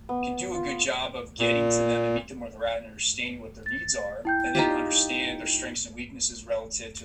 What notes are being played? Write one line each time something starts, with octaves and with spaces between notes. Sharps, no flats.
B3
F4
A#2
A6
E4 G5 G6
D#4 F4 G4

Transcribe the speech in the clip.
can do a good job of getting to them and meet them where they're at and understanding what their needs are and then understand their strengths and weaknesses relative to